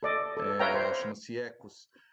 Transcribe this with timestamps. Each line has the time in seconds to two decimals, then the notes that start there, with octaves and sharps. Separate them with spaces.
0.03 A4 D5 D#5
0.37 A4
0.60 B4 C#5 E5 F5 G5 A#5
0.74 C5